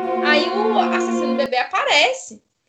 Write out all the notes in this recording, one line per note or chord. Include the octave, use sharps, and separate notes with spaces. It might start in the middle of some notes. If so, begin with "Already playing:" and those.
Already playing: A#3 F4 F#4 C5